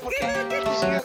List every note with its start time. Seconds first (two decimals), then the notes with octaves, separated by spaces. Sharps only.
0.22 A#3
0.34 G4
0.50 E5
0.66 A3
0.82 F#3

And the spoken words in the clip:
¿Por qué? ¿Qué?